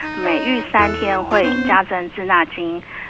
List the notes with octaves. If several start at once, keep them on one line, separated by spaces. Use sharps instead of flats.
D#4
C#5 D#5
E2 E4 A4 F#6
F4 C#5 C#6
B3 C4 D4 C5